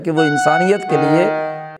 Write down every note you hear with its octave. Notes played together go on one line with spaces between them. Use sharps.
F#5
D#3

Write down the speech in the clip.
کہ وہ انسانیت کے لیے